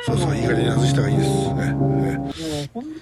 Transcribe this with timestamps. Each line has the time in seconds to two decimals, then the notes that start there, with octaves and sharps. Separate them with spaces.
0.07 C#2
0.42 C#3 E3 G3
0.76 C#2
1.11 C#3 E3 G3
1.45 C#2
1.80 C#3 E3 G3